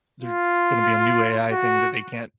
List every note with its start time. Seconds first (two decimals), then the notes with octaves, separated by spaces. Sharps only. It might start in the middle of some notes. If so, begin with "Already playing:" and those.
0.23 F4
1.52 F#4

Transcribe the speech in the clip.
there's going to be a new AI thing that they can't.